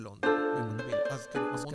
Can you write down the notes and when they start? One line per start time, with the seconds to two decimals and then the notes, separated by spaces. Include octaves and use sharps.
0.23 D4 F4 A4 C5
0.79 C5
0.92 D5
1.05 C5
1.35 D4 G#4 B4